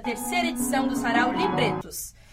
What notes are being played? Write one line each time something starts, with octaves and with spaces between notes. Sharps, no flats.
B3 G#5
B3
B3
C#2
C#2
C#2
G#2 F#5
F#3 B5
G#5
G#1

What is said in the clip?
terceira edição do Sarau Libretos.